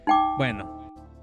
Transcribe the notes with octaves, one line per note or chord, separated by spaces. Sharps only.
D#4 G5 D6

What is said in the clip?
Bueno,